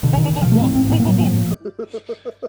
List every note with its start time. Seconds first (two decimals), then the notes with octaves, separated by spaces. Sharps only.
0.03 B2 D3
0.17 B2 D#3
0.31 B2
0.42 F3
0.46 B2
0.52 A3
0.60 A2 C4
0.75 A2 C4
0.89 A2 B3
1.00 A#3
1.05 A2 F#3
1.18 A2 F3
1.33 A2